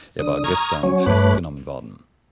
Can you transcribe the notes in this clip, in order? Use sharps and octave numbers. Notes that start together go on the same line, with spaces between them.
D3 D#6
A#5 C#6 D#6 F6 G#6
F#3 C#4 C#5
G2 A3 B4 C#5 D6 F#6